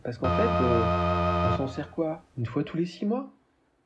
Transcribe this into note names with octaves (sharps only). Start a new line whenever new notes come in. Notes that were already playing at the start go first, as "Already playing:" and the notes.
F2 D#5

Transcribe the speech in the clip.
Parce qu'en fait, euh, on s'en sert quoi? Une fois tous les six mois?